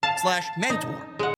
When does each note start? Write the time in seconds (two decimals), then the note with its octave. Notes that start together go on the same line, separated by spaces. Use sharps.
0.03 F5 A5
0.70 D#4
1.19 G#3 F#5